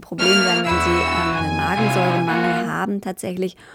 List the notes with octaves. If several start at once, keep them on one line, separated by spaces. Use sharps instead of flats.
A3 A#3 F6
E2 E4 F#4 E6
F2 G#5
G2 C3 E4 F4
A#3 F4 F#4